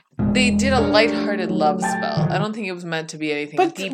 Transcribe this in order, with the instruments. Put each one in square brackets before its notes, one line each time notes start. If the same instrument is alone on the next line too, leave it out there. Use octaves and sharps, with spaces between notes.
[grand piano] E1 [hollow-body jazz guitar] B2
[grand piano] D4 [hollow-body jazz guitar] G#4 A#4 C#5
[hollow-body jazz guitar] A3 G4
[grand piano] F#3
G5 A5 A6
[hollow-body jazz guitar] D#3 F3 F#3